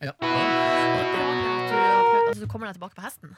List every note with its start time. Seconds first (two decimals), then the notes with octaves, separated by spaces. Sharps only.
0.22 E4 F#4 B4
1.13 F#3
1.71 A#4